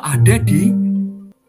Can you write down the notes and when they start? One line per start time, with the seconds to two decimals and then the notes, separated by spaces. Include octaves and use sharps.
0.13 A#2
0.25 E2
0.36 A2
0.47 G3
0.59 G3